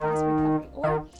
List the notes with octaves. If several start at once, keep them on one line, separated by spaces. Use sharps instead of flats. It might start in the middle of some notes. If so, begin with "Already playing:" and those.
Already playing: D#3
D#3